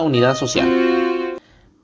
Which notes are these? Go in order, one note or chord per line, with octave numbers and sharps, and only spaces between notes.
D#5
C4 F4 F#4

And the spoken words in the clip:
unidad social.